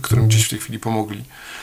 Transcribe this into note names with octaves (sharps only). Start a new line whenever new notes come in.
A2
B2
A2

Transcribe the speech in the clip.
którym gdzieś w tej chwili pomogli.